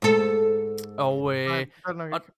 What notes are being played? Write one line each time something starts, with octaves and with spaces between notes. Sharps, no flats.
G#2 A4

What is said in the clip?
Og, øh, Nej, og,